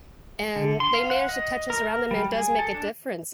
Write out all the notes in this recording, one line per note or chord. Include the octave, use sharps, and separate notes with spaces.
D3
C6
F5
F#5
D#5
A#4
A#4
G3
G#4
A4
D4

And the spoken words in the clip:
And they manage to touch us around them and it does make a difference.